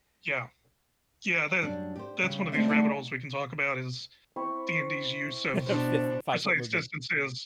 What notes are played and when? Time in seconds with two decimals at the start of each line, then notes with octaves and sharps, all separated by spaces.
1.62 F#2 G3 D4
1.96 G4 C5
2.23 C#3 G3
2.52 G#3 A3 C4 G4 D5 E5
2.68 G3 A3 D#4 F#5 A5
4.36 C4 E4 C#6
5.66 B2 D4 C5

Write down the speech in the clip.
Yeah. Yeah that that's one of these rabbit holes we can talk about is D and D's use of precise distances.